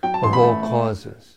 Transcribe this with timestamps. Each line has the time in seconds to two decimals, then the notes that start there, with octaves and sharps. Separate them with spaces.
0.03 F#3 G5
0.14 A5
0.23 A1 C6
0.33 B5
0.43 A3
0.62 A3